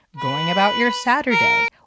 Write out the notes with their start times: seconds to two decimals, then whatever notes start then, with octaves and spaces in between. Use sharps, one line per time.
0.17 B4
1.31 A#4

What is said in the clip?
going about your Saturday,